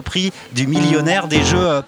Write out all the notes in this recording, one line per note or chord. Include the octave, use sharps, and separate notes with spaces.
D3
G5
F1